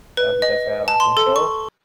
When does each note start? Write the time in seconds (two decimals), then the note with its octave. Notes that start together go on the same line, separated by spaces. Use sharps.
0.17 B4
0.42 D#5
0.88 A5
1.00 C6
1.17 A4
1.36 C#6